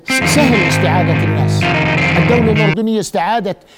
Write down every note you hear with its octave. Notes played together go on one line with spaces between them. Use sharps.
C4
F2 D#3 C4
A#3
C4
G#2 D#3
G#2 D#3
F2 C3 D#3 F4
D#4
D#4
C4
F2 D#3
D#3